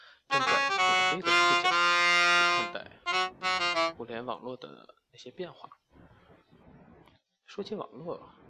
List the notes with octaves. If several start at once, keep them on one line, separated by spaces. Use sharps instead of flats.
C#4
C4
F#3 A#3 C#4
G4
F#3 F#4
F3 F4
F#4
F3 F4
F4
F#3 F#4
F#3 F#4
F3 F4
E3 E4